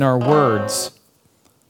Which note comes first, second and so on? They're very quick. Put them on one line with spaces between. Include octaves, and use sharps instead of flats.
G#3 F3 F#3 C4